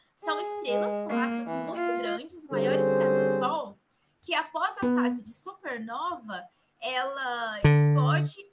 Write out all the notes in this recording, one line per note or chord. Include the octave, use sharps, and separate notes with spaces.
G#4
G#3
A#3
E3
F4
D3 G3 C4 C#4 G#4 C5
B3
D3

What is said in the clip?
São estrelas com massas muito grandes, maiores que a do Sol, que após a fase de supernova, ela explode